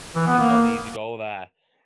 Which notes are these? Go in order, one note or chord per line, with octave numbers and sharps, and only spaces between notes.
E3
B3
A#3